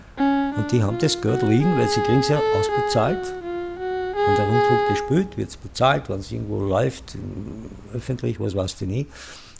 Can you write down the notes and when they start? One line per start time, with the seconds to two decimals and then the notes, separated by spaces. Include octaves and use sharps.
0.18 C#4
0.54 D4
0.90 F4
1.27 F#4
1.63 G#4
2.35 A4
2.71 G#4
3.07 F#4
3.44 F4
3.79 F#4
4.16 G#4
4.52 G#4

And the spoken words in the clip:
Und die haben das Geld liegen, weil sie kriegen es ja ausbezahlt. Und der Rundfunk, der spielt, wird es bezahlt, wenn es irgendwo läuft, öffentlich, was weiß ich nicht.